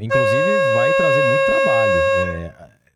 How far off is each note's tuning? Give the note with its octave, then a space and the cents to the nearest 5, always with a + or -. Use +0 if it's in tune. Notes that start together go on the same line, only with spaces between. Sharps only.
C#5 -35